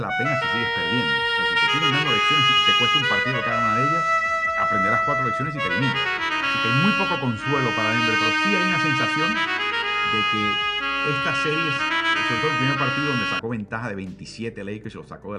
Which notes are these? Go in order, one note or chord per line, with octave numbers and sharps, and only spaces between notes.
F#5
E5
A#4
A#4
G#4
G#4
F#4
G#4
B4
D#5
C#5
D#5
E5
E5
C#5
B4
A#4
G#4
F#4
E4
D#4
C#4
D#4
E4
F#4
G#4
A#4
G#4
C#4
D#4
E4
E4
D#4
C#4